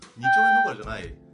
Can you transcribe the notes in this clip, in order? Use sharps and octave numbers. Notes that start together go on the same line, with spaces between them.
G5